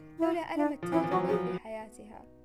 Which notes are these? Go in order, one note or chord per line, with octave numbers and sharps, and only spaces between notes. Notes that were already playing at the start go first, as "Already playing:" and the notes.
Already playing: D#3
E4
D4
F3
E3 E4
F3
F#3 F#4
F3 G#4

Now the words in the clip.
لولا ألم التجربة في حياتها.